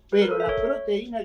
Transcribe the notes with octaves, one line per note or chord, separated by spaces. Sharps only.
B4
A#4
A4
E5
C#5